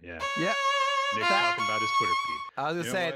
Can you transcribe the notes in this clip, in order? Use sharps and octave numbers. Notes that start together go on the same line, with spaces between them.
C#5
F4
C#6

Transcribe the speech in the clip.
Yeah. Yep. Nick That- talking about his Twitter feed. I was gonna You know say what?